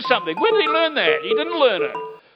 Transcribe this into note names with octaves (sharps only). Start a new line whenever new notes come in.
C6
A5
A4
E6
A#4
A4
A4
B5